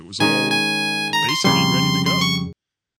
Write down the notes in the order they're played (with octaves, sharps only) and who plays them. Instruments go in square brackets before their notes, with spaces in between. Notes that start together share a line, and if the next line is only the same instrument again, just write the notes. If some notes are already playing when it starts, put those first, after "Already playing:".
[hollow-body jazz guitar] D#3 G#3 C#4 [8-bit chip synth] G#5
[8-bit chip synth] G#5
A#5
C6
[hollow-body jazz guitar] F2 C#3 G3 [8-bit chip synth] C6
[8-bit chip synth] C6
C#6